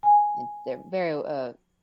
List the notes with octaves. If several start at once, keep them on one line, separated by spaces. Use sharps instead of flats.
G#5